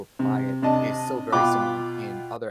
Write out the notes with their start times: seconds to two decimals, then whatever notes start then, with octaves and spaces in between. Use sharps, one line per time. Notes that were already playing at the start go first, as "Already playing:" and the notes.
0.19 C3
0.62 C3 D4 D#5 A5
1.32 B2 F4 G5 B5 D6 F#6